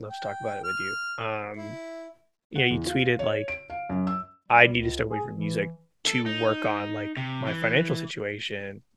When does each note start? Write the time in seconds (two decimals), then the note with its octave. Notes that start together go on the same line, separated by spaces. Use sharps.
0.10 G5
0.63 F6
1.57 E4
2.56 F#5
2.71 E2
2.86 F4
3.19 C#5
3.48 D7
3.70 F5
3.89 F#2
4.07 E6
4.49 G3
4.74 C#2
5.09 G#4
5.31 E3
6.08 A4
6.26 D#4
7.17 C3
7.47 E3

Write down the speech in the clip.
love to talk about it with you. Um, you know, you tweeted like, I need to step away from music to work on like my financial situation,